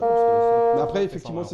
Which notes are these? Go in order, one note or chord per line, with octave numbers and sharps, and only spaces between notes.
A#3